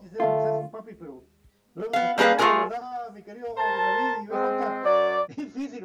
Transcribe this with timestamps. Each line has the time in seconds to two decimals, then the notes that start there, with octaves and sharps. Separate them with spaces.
0.20 D2 A3 F4
1.93 B3 F5
2.18 G3 A#3 G#4 B4 F5
2.38 A3 F4 G#4 A#4 G#5
3.57 A#4 C5 A5
4.31 G#3 C4
4.85 F#2 F#3 D5